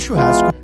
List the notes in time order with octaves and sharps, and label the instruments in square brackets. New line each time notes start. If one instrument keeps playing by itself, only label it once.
[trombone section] E3 G#3 B3 F4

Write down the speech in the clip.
churrasco